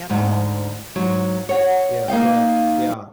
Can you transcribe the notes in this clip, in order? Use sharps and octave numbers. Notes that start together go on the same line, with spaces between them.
D2 G#2
G#2 F#3
C#5 F#5
A#3 D#4 F5 G5